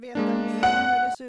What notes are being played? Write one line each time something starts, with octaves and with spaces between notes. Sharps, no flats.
G#3 A#3 D4
F#5